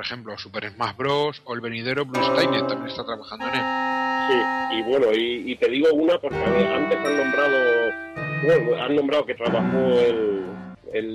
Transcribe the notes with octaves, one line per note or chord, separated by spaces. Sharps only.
C3 E3 G3 C#4 D#4 C5
C4 G#5 A#5
D#2 F#4 G4 A#4
G3 E4 G4
G4 A#6
D3 E3 D#5
C2 F#2 B2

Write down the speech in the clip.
ejemplo, Super Smash Bros. o el venidero Blue Steiner, también está trabajando en él. Sí, y bueno, y, y te digo una porque antes han nombrado, bueno, han nombrado que trabajó el, el